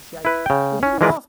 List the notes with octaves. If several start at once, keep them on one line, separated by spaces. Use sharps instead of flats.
E4 B4
C#3 G5
C#4
E3 F3 G#3 A#4 B4 D5